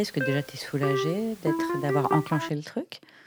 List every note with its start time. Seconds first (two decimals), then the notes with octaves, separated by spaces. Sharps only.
0.21 C5
0.83 G4
1.47 E4
1.59 E4
1.69 F4
1.89 G4
2.11 G4
2.32 E4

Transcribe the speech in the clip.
Est-ce que déjà tu es soulagé d'avoir enclenché le truc?